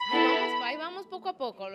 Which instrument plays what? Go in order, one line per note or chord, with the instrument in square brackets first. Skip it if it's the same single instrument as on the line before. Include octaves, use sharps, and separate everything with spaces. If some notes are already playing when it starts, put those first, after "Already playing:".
Already playing: [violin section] B5
B3 E4 A4